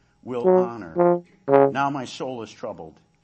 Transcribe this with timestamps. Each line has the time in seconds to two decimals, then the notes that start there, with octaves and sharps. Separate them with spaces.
0.44 F#3
0.97 F3
1.48 C#3